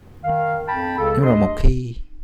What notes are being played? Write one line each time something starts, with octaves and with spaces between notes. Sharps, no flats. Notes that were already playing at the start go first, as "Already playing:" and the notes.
D#3 F5
F2 G5 A5 B5
C#2 C#3 A4
D2 D4 G4 D#5 C6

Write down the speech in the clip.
Nhưng mà một khi